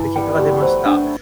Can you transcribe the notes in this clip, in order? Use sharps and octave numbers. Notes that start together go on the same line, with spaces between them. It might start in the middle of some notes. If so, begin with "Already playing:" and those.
Already playing: E3 E4
G3 B3 G5
A3 G4
B3
F#3 A3 C5
F#3 A3 D4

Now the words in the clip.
で、結果が出ました。